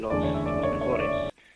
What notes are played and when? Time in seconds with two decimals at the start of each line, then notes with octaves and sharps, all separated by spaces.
0.10 F#1 E2 D3 A3 D5
0.23 C#5
0.34 E5
0.46 D5
0.63 C#5
0.81 C#5
0.92 E5
0.99 D5